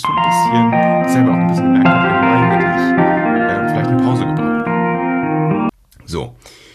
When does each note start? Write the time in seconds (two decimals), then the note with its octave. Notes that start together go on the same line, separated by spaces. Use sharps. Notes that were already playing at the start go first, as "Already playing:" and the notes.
0.05 C6
0.17 F3 F5 A#5
0.45 A#3
0.72 F3 D#5 G5
1.01 C4
1.29 F3
1.58 C4
1.85 F3 C5 F5
2.04 G4 C5
2.14 C4
2.23 F4 A#4
2.41 F3 F4
2.51 G4
2.60 F4
2.70 C4
2.97 F3 D#4 G4
3.17 F4
3.25 A#3
3.36 F4
3.54 D#3
3.83 C4
4.10 D#3
4.38 A#3
4.66 F3 F4 A#4
4.95 C4
5.23 D#3
5.51 G3 A#3